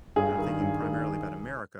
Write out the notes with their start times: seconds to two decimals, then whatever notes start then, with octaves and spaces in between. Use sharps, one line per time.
0.16 G2 G#4
0.38 D#3
0.60 G2
0.82 D#3